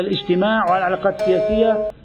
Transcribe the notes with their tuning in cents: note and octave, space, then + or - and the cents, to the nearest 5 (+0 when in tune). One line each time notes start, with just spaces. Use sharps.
G#4 -40
D#3 +10
G#3 +35